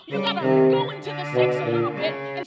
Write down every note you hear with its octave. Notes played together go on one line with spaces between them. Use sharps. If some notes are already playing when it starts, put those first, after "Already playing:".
C#3 G3
C3 D#3
D3
D3
B2
A#2
C#3